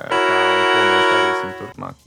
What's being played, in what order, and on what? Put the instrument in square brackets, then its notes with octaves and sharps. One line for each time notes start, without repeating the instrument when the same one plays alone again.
[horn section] E4 F#4 A#4 C#5 F#5